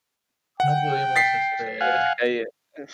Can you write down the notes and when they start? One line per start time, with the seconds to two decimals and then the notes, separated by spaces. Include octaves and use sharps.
0.60 F#5 G5
1.16 A6 B6 C7
1.81 F5 F#5 G#5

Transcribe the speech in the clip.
No pudimos, este. se caían.